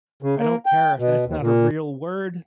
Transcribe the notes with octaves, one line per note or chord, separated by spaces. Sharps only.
C#3
A#3
G5
B2
D#2
A#2